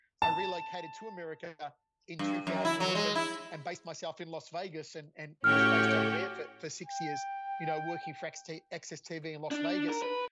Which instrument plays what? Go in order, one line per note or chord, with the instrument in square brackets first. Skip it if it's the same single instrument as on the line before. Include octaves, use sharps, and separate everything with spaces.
[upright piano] A5
[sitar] G2
F#2
E4
F#3
G#3
E4
[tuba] A2 [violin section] C#4 F#4 G4 [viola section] C#5 G5 [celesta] F6
[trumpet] G5
[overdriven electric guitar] D4
A#4
B4